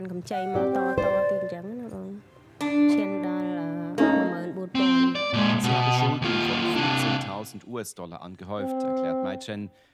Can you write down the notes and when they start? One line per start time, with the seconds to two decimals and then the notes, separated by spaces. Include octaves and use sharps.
0.32 F#5
0.55 C4 G4 D5
0.72 C5
0.98 C5 D5
2.61 D4
3.98 A3 A#3 C#4 D#4
4.75 C4
5.15 D5
5.33 A#2 G#3
5.64 B2
6.22 D#2 F4
6.76 C3 D4
8.60 C4